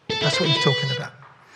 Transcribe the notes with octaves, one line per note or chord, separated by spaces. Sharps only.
A4
E4
C5
E4
B4